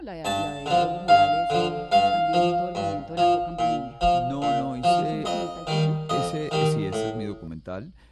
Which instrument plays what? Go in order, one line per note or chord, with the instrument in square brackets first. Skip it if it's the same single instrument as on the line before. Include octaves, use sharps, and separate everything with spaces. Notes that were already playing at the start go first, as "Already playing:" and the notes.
[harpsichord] G2 A5
D3 F3
G2 F5
D3 F3
G2 F5
F3
G2
F3
A#2
F3
A#2
F3
F2 D#5
D#3 G3
F2 D#5
D#3 G3
A2